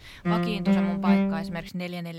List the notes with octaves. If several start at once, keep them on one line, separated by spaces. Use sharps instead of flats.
F3
G3
G3